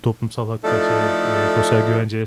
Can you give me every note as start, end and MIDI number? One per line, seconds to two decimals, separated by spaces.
0.65 1.98 53
0.65 1.98 57
0.65 1.98 63
0.65 1.98 64
0.65 1.98 69
0.65 1.98 74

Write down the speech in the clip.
toplumsal hakka, şeye, e, sosyal güvenceye